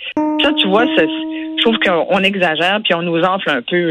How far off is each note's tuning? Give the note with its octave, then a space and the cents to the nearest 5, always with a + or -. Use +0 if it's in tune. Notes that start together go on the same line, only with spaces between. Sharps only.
D#4 -35
D#4 +30